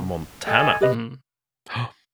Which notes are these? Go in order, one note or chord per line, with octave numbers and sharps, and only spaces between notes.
A4 D#5 G5 G#5
G4 B4 D#5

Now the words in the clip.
Montana. Mm.